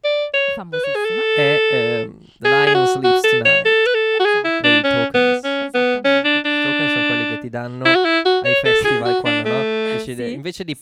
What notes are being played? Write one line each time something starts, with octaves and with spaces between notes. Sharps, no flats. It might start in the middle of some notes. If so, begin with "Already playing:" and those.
D5
C#5
B4
C#5
G#4
A4
G#4
G#4
F#4
F#4
A4
C#5
A4
B4
A4
F#4
G#4
E4
D4
C#4
B3
C#4
B3
C#4
D4
D4
E4
F#4
E4
F#4
C#5
A4
G#4
F#4
D4
A3